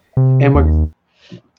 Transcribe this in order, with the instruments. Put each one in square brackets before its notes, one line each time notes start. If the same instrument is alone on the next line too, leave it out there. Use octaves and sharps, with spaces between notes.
[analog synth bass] C3
D#2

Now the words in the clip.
and we're